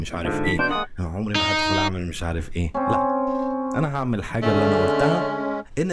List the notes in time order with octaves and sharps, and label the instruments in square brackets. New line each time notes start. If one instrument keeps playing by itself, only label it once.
[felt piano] E2
[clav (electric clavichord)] G#2 [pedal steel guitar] D3 [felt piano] F4
[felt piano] E3 [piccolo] B6
[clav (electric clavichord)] B2 [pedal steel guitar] D4 [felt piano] C6 [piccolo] G6
[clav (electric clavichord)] G#3 A#3 [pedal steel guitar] F#5 [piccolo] D#6
[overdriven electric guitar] D#4
[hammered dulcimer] C4 C#4
[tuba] D3 [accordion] G#3 C#4 [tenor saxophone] A3